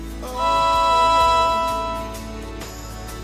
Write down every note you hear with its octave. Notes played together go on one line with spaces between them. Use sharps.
E5 B5